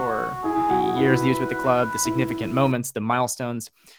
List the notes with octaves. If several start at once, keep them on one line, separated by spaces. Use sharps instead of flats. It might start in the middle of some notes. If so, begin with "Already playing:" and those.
Already playing: F#4
E4 G#4
F#4
E4 B4
E4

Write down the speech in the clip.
or the years he was with the club, the significant moments, the milestones.